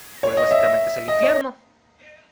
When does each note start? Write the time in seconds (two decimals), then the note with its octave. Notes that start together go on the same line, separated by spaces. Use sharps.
0.23 C#5
0.37 D#5
0.51 E5
1.08 D#5
1.23 C#5